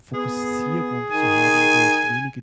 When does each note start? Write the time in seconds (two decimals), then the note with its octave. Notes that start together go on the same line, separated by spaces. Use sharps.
0.14 B3 G#4
1.12 D#3 G#5